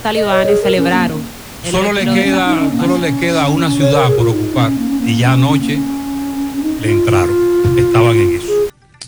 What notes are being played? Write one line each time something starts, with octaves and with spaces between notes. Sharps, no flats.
D#5
C#5
G#4
A#4
C#4
A#3
A#3
C#4
D#4
C#4
A#3
C#4
C#5
A#4
G#4
F4
D#4
C#4
A#3
C#4
A#3
C#4
C#4
A#3
C#4
C#4
D#4
F4
F4
G#4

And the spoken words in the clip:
talibanes celebraron. el Solo le queda, solo le queda una ciudad por ocupar y ya anoche le entraron. Estaban en eso.